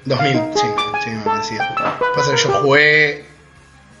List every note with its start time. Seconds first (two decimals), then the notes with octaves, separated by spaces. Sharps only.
0.19 F5
0.35 D#4
0.55 G#4
0.78 D6
0.94 G#5
1.26 A4
1.60 G5
1.77 E6
2.01 B4
2.17 B4
2.33 A#4
2.48 G4